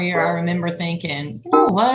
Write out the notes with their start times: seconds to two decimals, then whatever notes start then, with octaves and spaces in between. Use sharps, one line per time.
0.15 G#4 B4 D5
1.53 D#4 F#4 A#4 D#5 G5